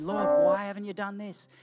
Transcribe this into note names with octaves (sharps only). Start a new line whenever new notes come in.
D3 C4 D4